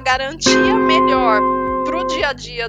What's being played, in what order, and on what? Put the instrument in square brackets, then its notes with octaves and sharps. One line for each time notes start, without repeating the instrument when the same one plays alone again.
[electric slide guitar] C4 F#4 G#4 [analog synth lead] C5